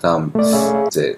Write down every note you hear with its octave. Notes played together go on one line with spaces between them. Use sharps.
A3 D5
C#3 E5